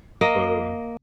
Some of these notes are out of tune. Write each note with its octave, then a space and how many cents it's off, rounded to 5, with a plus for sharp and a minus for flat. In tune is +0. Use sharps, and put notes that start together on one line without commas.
A#3 +0 D#5 +10